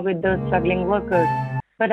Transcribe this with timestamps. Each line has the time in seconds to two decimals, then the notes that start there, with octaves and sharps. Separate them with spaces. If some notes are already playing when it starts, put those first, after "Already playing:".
0.23 C#2 A#3
1.13 C3 A5